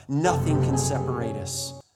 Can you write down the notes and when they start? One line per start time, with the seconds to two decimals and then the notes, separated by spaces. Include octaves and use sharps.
0.25 F#1 F2 C3 A4
0.49 G4
0.73 G#4
0.97 G4
1.21 C#4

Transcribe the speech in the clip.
Nothing can separate us,